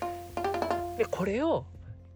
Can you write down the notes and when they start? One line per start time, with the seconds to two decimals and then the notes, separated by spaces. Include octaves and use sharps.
0.02 F4
0.37 F4
0.44 G4
0.54 F4
0.62 E4
0.70 F4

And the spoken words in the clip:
でこれを